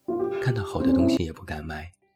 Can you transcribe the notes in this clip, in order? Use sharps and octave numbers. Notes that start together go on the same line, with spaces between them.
F4
G4
C4
C#4
E4